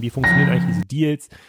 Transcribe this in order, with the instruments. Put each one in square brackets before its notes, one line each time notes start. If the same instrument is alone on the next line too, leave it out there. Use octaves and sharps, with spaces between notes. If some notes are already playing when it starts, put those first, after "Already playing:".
[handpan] C#3 F3 B3 D#4 [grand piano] A#6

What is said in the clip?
Wie funktionieren eigentlich diese Deals?